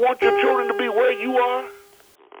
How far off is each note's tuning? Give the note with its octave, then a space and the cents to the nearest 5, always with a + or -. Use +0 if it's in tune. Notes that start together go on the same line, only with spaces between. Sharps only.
G4 +45